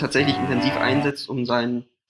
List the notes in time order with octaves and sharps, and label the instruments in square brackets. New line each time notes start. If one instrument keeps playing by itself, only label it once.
[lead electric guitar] G2 [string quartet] F#4
[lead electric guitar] G2
F#2
[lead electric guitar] G2 [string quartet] D4
[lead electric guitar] A2
A2
B2